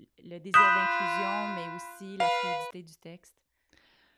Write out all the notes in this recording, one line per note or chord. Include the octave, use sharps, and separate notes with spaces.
F4 B5 D#6 F#6 G6 B6 E7
B4 F5